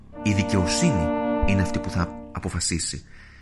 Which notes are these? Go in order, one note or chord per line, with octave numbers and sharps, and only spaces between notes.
A#3 D4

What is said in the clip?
Η δικαιοσύνη είναι αυτή που θα αποφασίσει.